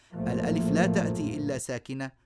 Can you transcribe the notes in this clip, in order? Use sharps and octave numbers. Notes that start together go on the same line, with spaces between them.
A#1 F#2 A2 F3 A3 A#3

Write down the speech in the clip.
الألف لا تأتي إلا ساكنة